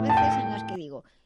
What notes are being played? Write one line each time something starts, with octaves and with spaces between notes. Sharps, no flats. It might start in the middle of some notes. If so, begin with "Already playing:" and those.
Already playing: A2
A5
G5